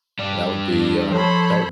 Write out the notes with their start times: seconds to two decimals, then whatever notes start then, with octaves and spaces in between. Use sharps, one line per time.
0.19 G3 D4
1.11 F3 A4 C5 C#5 B5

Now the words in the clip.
That would be um, that would